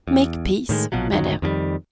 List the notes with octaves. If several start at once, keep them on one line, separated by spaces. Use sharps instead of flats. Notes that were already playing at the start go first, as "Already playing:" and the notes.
E2
A2 D#3 F3 G#3
A#1 B2 F3 F#3
D1 F#2 D#3 F#3
F2 D#3 F#3 G3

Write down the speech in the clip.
make peace med det.